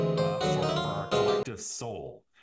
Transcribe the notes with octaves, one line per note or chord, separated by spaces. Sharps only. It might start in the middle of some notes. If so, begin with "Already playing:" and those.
Already playing: D2 C3 E3 G#3 C4
C5
D#2 D3 F#3 F#4
D#4
E4
F4
C2 B2 G#3 F4
G4